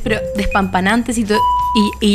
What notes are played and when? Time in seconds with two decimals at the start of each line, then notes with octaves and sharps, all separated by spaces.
0.08 C5
0.51 D#7
1.34 B5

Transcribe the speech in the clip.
pero despampanantes y, y, y